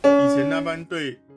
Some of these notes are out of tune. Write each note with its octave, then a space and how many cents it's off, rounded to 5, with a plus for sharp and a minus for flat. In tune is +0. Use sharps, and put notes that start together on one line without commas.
C#4 +35